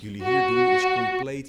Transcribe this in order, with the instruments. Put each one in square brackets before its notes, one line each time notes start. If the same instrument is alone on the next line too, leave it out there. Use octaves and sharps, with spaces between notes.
[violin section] F#4